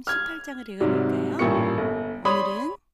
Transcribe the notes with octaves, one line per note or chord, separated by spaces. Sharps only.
F6 G#6
G#2 C3 F#3 G3
A1 G2 A#2 A#3 C#6 C#7
G1
C#5 D5 B5 C6 D#6